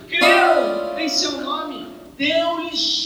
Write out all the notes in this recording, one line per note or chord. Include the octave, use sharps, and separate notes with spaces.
C#4 E4 F4 D5 D#5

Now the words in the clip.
creram em seu nome, deu-lhes